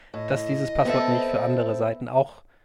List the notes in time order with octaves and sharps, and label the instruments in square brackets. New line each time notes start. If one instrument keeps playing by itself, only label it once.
[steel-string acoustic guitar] A2 [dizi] D#5
[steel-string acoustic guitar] B3 E5 [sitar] C4 A4